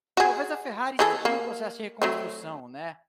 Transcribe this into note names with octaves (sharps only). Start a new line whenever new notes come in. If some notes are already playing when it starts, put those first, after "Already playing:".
F#4 G#4
E3 G#4 A4
A#3
F#3 A3 C4